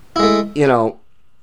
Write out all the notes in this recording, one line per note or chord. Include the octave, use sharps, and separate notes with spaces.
G#3 A3 E4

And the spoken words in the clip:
you know,